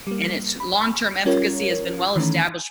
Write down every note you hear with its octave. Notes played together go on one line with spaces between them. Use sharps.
G3 A#3
B5
G3 C#4 F4 A#4 C#5
D#3 E3 A3 C#4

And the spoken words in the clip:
And its long-term efficacy has been well established